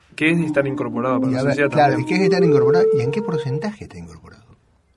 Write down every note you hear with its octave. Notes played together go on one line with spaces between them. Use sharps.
D#4
D4
D#4
D4
A#3
C4
D4
D#4
G4
G4
A4
A#4